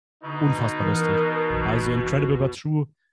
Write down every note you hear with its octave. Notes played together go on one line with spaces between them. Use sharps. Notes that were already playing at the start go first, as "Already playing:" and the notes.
B2 D3 D#4
E3 A#4
F#1 B1 E3 F#4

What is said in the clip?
unfassbar lustig. Also Incredible but True